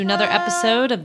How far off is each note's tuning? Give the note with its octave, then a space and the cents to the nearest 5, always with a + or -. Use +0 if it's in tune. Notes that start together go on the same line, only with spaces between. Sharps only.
F4 +5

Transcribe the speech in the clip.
another episode of